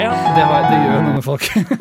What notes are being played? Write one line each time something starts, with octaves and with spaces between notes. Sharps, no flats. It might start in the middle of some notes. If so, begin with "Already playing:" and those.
Already playing: F#2
E3 F#5
G#5
E3
G#5
A5
E3 G#5
F#5
A2 G#5
A2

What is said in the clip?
Det, har, det gjør jo noe med folk.